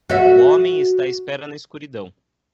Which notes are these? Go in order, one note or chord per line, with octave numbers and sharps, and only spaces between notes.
F#4 E5